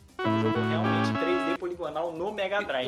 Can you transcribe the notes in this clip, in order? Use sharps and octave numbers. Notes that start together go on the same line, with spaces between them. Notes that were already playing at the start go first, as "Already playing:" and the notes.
F#4
A2 E4
E4
A2 F#4
C#4 G4
C#4 E5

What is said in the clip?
Que é um jogo realmente 3D poligonal no Mega Drive.